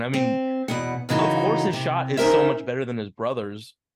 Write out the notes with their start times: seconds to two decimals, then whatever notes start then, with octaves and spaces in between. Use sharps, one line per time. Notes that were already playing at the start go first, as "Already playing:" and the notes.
0.14 C4
0.68 E2 B2 F#5
1.09 F#2 C#3 E3 D#4 F#4
1.73 C3
2.17 C#4 D#4 G4 A#4 C5 E5